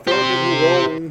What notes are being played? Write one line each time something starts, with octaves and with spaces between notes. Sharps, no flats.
G4 C5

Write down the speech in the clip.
fue que jugó un